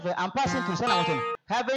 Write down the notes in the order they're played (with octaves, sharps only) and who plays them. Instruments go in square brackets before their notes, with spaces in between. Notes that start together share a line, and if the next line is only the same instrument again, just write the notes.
[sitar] F3
[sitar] A#3 [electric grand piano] A5 D#6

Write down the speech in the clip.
fɛ i'm passing through sɛ na mo to no. Heaven